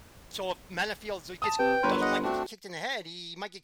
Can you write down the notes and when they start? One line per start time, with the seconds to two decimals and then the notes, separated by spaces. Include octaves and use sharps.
1.42 A5 D#6
1.59 C3 B4 G5
1.83 G1 A#4 B4 C#5 C6
2.01 D#5 F#5
2.23 A3 C4 D4 F#4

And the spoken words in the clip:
So if Menifield gets doesn't like to get kicked in the head, he might get